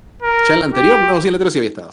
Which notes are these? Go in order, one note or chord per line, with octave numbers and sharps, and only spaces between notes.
A#4
G4